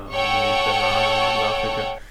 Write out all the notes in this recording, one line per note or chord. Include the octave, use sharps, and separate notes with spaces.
A4 C#5 F#5 G5 C#6